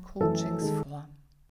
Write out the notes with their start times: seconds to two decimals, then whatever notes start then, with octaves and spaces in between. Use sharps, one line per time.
0.20 F#2 E3 A3 A4
0.62 D#3 G#3